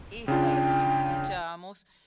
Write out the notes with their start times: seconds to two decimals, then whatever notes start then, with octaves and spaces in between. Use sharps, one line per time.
0.28 C#3 D4 F4 G5